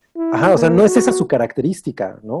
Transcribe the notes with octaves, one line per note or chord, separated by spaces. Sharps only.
E4
A#3
F#4